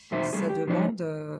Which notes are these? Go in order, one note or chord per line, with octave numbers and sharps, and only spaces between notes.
B1 E2 D#3 F#3 C5 E5
G3 A3 F4 G#4
G4
F3 F#3 D4 D#4 C#5